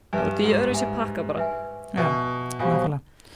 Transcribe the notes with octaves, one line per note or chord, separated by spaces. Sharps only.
G2 B4 E5 G#5
G#2
B4 E5 G#5
B4 E5 G#5
B2 B4 E5 G#5
B2 G4 C5 F5 G#5 B5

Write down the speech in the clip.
og því öðruvísi pakka bara. Já, nákvæmlega.